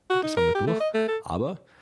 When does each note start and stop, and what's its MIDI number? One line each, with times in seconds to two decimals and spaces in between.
0.10 0.23 66
0.23 0.35 63
0.37 0.51 70
0.55 0.63 67
0.67 0.78 57
0.80 0.89 75
0.95 1.06 57
1.08 1.17 69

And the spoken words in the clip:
Das haben wir durch. Aber